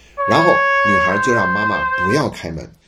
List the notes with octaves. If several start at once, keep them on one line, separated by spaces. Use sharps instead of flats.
C#5
C5